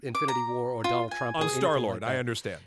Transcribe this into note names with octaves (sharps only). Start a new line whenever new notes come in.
D6
A#5
F4
G#5
G#4